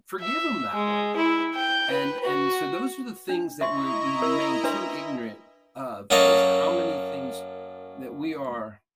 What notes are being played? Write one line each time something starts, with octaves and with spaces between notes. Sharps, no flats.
E5
G#3
E4
G5
B4
F#4
D4
E4 D#5 E5 A#5 C6 C#6
A#4
D4 B4 E5 C6
F#2 F#3 A#3 A4 C#5 D#5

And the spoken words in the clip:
forgive them that one. And and so those are the things that we we remain too ignorant of is how many things that we are